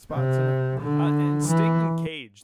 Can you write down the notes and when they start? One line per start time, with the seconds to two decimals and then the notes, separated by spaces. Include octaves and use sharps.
0.12 C3
0.81 D3
1.48 E3